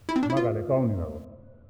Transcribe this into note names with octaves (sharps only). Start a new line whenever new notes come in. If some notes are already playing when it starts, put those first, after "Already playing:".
E4
C4
D4
E4
F4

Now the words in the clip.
အမှတ်ကလည်းကောင်းနေတာပေါ့